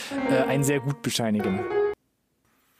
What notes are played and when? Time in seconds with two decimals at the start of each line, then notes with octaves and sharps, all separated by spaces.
0.11 C#4
0.18 C4
0.26 A#3
1.39 F#4
1.44 F4
1.58 F#4
1.70 G#4